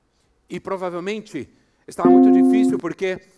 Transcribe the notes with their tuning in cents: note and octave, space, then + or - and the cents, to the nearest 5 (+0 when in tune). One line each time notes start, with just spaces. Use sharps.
C4 +0 F4 +35